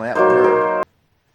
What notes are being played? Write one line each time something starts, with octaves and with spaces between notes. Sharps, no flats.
F#3 A#3 D#4 C5
C5
A#4